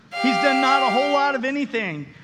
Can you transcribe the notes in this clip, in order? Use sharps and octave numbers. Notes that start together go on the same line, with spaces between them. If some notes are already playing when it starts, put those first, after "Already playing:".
G4 F5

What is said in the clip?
He's done not a whole lot of anything.